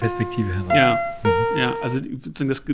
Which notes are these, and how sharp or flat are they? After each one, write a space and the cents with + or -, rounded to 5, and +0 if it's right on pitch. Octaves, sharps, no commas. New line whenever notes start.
F4 +25
F5 -45
A#4 -20